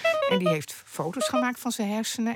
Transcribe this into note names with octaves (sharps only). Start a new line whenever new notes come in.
E5
D#5
C#5
B4
D#5
D#5
D#5